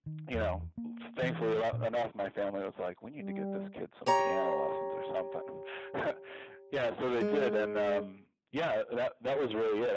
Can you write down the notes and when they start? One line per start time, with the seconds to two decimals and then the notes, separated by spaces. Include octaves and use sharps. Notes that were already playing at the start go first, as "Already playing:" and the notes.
0.06 D#3
0.34 E2
0.78 A#3
1.22 E3
1.73 A#2
3.19 G3
4.06 G4 C#5 A#5
7.21 G#3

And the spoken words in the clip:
you know, thankfully enough, my family was like, "We need to get this kid some piano lessons or something." yeah, so they did, and um, yeah, that that was really it.